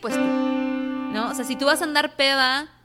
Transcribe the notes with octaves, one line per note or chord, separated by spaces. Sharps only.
C4 D4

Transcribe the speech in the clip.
Pues tú. ¿no? O sea, si tú vas a andar peda